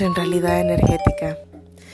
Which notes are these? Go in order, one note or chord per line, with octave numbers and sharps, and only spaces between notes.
C#6
F#4
D#5
G5
D5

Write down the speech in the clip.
en realidad energética.